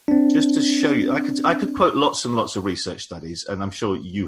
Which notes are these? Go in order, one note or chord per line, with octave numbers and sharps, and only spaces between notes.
C4 D4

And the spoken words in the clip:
just to show you. I could I could quote lots and lots of research studies, and I'm sure you